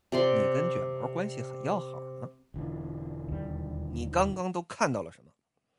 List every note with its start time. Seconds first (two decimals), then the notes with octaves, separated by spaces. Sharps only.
0.12 C3 D5 C6
2.54 E1 D3 E3
3.28 D#2 G3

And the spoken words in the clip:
你跟卷毛关系很要好呢。你刚刚都看到了什么？